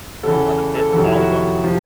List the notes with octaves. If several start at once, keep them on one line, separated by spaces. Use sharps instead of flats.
E2 C#3 E3 A4
A4
F2 C3 D#3 F#3 A4
E4
F#4
C3 F3